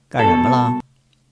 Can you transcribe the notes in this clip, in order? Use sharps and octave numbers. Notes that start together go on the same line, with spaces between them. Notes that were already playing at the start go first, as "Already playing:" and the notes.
C2 B2 A4